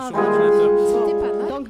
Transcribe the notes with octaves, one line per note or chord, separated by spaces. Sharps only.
G3 G#3 F4 G#4